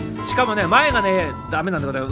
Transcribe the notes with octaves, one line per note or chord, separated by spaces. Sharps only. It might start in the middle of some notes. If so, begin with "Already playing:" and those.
Already playing: A2 F#3 A3 D#4
C6
B5
C6
C6
B5
B5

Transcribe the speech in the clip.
しかもね、前がね、ダメなんでございます。